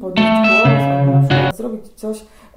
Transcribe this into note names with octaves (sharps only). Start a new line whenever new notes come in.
A3
E5
C#3
C#3 F#4